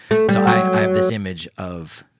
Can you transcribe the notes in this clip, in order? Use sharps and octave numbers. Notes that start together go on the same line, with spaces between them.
A3
G3
F#3